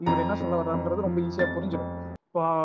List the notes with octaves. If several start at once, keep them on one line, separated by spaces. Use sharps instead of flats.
F2 A#5
F2
F2
F3
F2 A6
F2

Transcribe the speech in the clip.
இவர் என்ன சொல்ல வர்றாருன்றது ரொம்ப ஈஸியா புரிஞ்சிடும். இப்போ